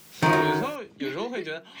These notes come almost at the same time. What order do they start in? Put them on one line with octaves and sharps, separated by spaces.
D#3 F3 F#2 F#3